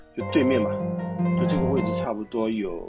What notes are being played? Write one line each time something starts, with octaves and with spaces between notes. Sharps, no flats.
G2 C5
A#4
G#1 C5
G#1
F3
G2 A#4
F3
C5
G#1
G#4
A#4
G2
G2 C5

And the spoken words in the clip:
就对面嘛，就这个位置差不多有